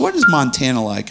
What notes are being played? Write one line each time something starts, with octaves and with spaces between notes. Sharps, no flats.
F6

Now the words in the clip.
What is Montana like?